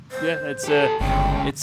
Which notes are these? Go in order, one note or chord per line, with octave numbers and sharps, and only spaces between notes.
C5
G4 A4
G1 C#2 C#3 G5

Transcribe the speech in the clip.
yeah, it's uh, it's